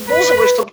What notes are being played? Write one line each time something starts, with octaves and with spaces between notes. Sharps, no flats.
B4